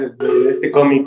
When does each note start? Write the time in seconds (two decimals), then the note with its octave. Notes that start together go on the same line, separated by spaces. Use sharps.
0.20 G#4
0.25 A4
0.29 F#4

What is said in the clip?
de, de este cómic,